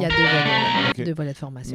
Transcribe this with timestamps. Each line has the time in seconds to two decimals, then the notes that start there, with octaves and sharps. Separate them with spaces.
0.10 A#4 A#5
0.24 D5 F#5
0.46 A3
0.58 B1 A#5
0.74 G2 C#4